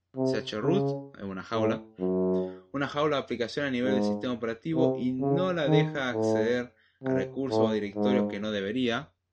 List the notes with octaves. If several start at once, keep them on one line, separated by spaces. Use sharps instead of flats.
C3
C#3
A2
F#2
G#2
C3
C#3
D#3
A2
C3
A2
G#2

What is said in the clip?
chroot en una jaula. Una jaula de aplicación a nivel del sistema operativo y no la deja acceder a recursos o directorios que no debería.